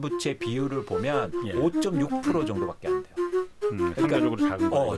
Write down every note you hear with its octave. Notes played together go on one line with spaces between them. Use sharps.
F4
F#4
F4
G4
G#4
A4
A4
F4
F4
D#4
C#4
C4
D4
D#4
F4
F#4
F4
F#4
G#4
F4
E4
E4
D#4
D4
E4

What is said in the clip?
부채 비율을 보면 예. 5.6% 정도밖에 안 돼요. 음, 그러니까 상대적으로 작은 거. 어,